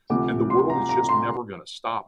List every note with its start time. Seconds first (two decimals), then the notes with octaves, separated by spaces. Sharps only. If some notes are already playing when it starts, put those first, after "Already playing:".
0.10 D2 C3 F3 D6
0.50 C6
0.70 A#5
0.89 A#5
1.09 C6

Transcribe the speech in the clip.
and the world is just never going to stop.